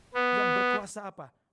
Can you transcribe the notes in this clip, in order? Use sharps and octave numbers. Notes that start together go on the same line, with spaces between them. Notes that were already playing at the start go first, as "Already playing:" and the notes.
B3